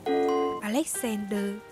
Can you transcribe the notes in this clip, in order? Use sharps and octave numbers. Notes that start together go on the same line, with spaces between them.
C#4 F4 A4 F#5
C6